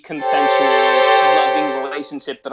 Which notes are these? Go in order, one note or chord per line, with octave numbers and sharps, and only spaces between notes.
G4 A4 C5 C#5 G5